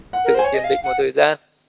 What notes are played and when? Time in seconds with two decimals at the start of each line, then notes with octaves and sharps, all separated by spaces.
0.13 F#5
0.24 A#4
0.35 C5 G#5
0.44 C#5
0.54 D#5
0.64 F5
0.83 F#5